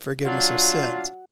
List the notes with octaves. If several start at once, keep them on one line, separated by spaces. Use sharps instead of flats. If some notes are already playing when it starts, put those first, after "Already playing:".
F#3 D4 F4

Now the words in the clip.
forgiveness of sins.